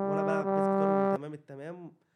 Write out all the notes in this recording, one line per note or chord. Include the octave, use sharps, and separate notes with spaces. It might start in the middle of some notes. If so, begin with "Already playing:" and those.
Already playing: G3
G3